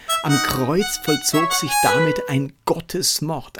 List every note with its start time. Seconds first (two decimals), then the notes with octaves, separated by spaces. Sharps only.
0.09 E5
0.28 D#4 F#5
0.81 F#5
1.07 F#5
1.33 C#5 E5
1.51 F#5
1.69 G#5
1.86 B4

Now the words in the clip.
Am Kreuz vollzog sich damit ein Gottesmord.